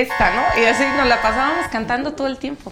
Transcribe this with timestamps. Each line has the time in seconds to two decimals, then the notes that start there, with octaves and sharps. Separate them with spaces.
0.10 C#5 F#5 A5 A#5 C6 C#6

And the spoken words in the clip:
Esta, ¿no? Y así nos la pasábamos cantando todo el tiempo.